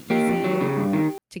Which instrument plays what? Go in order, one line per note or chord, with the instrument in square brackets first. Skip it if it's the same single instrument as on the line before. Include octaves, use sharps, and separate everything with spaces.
[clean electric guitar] A#3 G4
F2
F#3
C#3
G2
D#3